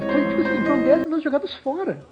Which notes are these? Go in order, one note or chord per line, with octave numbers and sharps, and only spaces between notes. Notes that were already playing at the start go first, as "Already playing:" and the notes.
Already playing: A1 G#2 E3 C4 C#5 D#5
C5
A1
C5
E3
D#5
C4